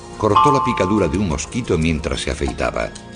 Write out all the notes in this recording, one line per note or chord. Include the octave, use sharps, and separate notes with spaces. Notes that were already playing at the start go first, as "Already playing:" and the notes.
A5 C6 D6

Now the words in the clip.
cortó la picadura de un mosquito mientras se afeitaba.